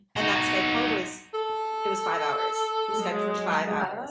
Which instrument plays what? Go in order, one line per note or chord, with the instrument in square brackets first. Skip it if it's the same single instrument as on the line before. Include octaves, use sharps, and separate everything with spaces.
[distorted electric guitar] D#4 F#4
[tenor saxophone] A4
[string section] F#3 G#3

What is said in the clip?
And that Skype call was it was five hours. We Skyped for five hours.